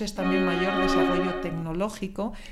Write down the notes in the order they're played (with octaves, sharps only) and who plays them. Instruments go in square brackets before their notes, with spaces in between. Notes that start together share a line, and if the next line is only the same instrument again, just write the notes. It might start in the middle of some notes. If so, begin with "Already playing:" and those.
[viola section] C#4 F#4 D#5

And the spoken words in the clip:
es también mayor desarrollo tecnológico